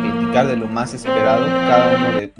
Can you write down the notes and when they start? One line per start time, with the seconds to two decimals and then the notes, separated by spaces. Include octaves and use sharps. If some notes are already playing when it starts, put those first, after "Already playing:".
Already playing: A2 F3 A#3
1.04 A#2 F3 C4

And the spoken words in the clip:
platicar de lo más esperado. Cada uno de,